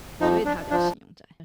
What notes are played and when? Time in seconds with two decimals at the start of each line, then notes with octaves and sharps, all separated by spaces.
0.20 F2 F3 D#4
0.45 D4
0.71 F3 D4